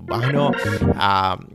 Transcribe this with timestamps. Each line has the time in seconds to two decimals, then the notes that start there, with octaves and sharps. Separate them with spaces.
0.08 F4
0.23 A#4 C#5 E5 C6
0.36 F#3 A#3 B3
0.53 A#4 C5 A#5
0.65 G#2 A#4 C#5
0.81 F2 C3 D#3 G3 A#3